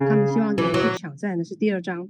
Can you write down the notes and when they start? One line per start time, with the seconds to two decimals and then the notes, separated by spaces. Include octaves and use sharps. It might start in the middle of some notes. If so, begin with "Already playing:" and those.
Already playing: C#3
0.58 E3
0.74 F#3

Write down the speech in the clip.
他们希望能去抢占的是第二张。